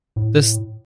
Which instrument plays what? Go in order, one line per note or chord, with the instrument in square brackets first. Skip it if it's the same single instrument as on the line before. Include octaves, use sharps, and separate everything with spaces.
[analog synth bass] A2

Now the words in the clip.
Das